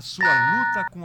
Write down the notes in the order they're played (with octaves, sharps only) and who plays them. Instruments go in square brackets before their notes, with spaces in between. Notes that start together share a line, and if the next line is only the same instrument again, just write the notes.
[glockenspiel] A#5 A6 [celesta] F#6 A#6